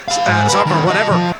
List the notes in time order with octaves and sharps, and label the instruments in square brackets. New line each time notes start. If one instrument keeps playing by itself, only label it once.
[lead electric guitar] G4 F5
G#2
G4 B4
D#3 G3
F#4 D#5
F3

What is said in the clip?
uh, soccer, whatever,